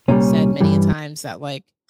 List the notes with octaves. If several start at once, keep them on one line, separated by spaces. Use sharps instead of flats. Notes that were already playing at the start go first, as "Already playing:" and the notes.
C2 A#2 G3 C#4
G2 E3 G3